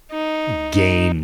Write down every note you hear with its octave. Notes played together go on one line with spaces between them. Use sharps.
D#4
D#4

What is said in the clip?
gain